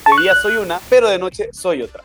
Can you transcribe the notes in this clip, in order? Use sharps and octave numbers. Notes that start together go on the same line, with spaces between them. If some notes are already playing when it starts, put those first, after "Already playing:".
A5
C#6
F#6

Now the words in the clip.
De día soy una, pero de noche soy otra.